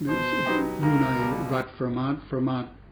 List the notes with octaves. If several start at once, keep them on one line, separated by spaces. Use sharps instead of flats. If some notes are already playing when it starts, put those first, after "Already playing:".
B2 C5
F#3 B3 D#4 G4
C#2 A#4
B2 G3